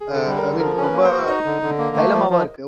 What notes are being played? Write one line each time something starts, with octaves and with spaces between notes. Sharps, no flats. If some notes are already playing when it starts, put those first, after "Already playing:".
Already playing: G#4
D3
A4
G3
A#4
D3
F3 A#4
C#4
B4
A#3
C5
F#4
D#4 D#5
D3
D3
A#3
A3
F3
F3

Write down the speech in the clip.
I mean ரொம்ப டைலமாவா இருக்கு.